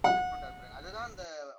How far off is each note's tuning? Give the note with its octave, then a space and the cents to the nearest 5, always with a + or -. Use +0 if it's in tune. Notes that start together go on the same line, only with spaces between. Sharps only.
F#5 -25